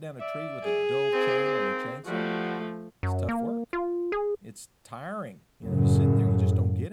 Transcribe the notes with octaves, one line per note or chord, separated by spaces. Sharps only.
D5 E5
G#4
G#2 A#3 C4
F3 G3 A3 F#4
F#2
A#3
F4
G#4
F#2 A2 C#3